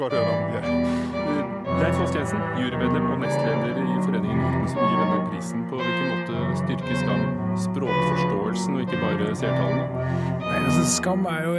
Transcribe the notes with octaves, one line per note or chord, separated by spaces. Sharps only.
G#2 E3 G3 D5
E2 B2 G3 D5
A#2 G3 D5
F2 C3 E3 G3 C#5
A2 E3 G3
E2 C3 D#3 F#3
D#2 C#3 E3 G3 D5
D#2 D3 F#3
F2 C3 E3 G3
D#2 D#3 F#3 C#5
A#2 F3
A#2 F3 C5
F#2 C#3 E3
E2 C#3 F#3 C5
A2 F#3
D2 C#3 F3 B4
A#2 F#3
F#2 D3 F3 C5
D2 C3 E3 D5
F2 C3 F3
E2 B2 F#3 D#5
A#2 F3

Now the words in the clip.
godt hørt om. ja. Leif Holst Jensen, jurymedlem og nestleder i Foreningen Norden, som gir denne prisen. På hvilken måte styrker Skam språkforståelsen, og ikke bare seertallene? Nei, altså Skam er jo